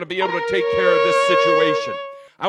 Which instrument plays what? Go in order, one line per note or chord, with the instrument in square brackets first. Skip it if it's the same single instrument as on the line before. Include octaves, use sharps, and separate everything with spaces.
[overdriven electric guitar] A#4 A#5
[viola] C#5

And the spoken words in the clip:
to be able to take care of this situation. I